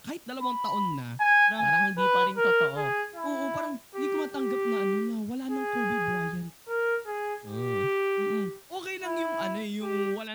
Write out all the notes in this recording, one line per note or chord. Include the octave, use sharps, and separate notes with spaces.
B5
G#5
G#5
B4
A#4
G#4
E4
G4
G4
G#4
A#4
G#4
G4
E4
G4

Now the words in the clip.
kahit dalawang taon na, parang, Parang hindi pa rin totoo. oo, parang hindi ko matanggap na ano na wala nang Kobe Bryant. Mm. Mm-mm. Okay lang yung ano eh, yung wala